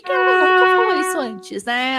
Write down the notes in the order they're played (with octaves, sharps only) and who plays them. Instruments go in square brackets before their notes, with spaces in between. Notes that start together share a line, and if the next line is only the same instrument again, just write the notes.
[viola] F#4